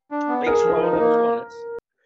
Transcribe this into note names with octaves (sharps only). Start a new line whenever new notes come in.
D4
B3
G#4 A#4
F3
A#4
D#4
A#4
A#3